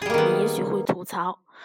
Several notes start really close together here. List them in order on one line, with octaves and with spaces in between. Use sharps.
G#4 G3 A#3 D#3 B3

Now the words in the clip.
你也许会吐槽，